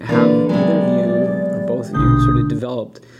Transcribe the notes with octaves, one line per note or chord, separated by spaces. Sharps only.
D3 E3 A#3 B4 D5
C3 F#3 G#3 B3 D5
A#1 B2 D3 D#6 G6